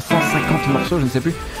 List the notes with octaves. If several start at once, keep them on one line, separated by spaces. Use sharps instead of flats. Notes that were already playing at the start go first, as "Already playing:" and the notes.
D3 F#3 A3 E4
F#4
G4
D3 G3 B3
E3 G3 C4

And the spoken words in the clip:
150 morceaux, je ne sais plus.